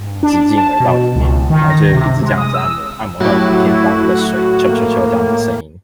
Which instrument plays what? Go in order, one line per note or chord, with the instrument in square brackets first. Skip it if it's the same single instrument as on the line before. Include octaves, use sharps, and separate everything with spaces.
[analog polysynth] D4
A5
B2
C#2
D#3
A#6
C3
G#3
D#6
E6
[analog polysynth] A2 [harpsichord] F#3 G4 [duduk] E4 [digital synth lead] F#4
[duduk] A#3